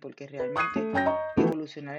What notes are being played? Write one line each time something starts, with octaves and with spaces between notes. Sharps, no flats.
B4
C#6 D#6 F#6 G#6 C7 D#7
A3
F#2 C#5 G5 G6 A#6
D#5 A#5 C#6
E3 F3 A3 B3 E4 F#4